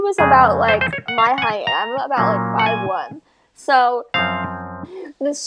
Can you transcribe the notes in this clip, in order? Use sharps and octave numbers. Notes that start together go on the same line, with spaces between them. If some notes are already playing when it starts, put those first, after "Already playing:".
F2 C#3 G#3 C4 G#4
C5
C5
C#5
F#5
F5
F#5
G#5
A#5
A#2 F#3 A#3 C#4
F#5
G#5
F#2 F3 C4 F5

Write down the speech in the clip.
was about like my height and I'm about like five one. So this